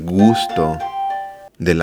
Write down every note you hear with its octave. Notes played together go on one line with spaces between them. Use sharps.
F4 G5
F4 F5 A5
G4 G5 C6
D5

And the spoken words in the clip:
gusto del